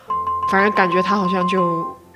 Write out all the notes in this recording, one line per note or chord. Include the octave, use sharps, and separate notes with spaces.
C6
C6
C6
C6
C6
C6
C6
C6
C6
C6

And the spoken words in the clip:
反正感觉她好像就